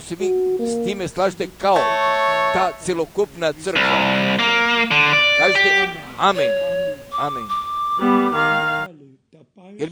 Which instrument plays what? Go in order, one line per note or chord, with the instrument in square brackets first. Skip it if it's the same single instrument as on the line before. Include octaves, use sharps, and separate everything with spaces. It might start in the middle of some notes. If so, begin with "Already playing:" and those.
[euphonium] F#4
A#3
[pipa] A3 [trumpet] C#5
[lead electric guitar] C2
A#3
D3
D5
G4
[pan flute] C#5
D6
D6
[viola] G3 B3
D#3 F5